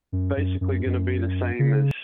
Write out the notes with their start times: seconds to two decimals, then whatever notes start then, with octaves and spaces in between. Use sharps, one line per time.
0.12 F#2
0.37 F#2
0.61 F#2
0.85 F#2
1.59 C#3